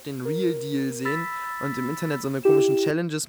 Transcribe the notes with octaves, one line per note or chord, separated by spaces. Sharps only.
A#4
B5 E6 A6 B6
E4 G4 E7